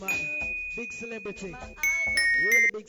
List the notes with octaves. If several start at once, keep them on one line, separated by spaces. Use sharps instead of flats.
D#7
C#7
A#6
C7